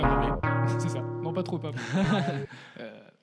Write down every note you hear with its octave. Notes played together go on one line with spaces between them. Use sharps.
E1 A#2 C#3 G#3
A#2 D#3 C#4
C#3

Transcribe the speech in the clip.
parle anglais. C'est ça. Non, pas trop, pas. euh,